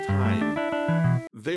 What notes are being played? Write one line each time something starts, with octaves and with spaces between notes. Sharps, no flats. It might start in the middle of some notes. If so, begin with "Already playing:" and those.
Already playing: G4
G2
A3
D4
D4 E4
D4
E3
B2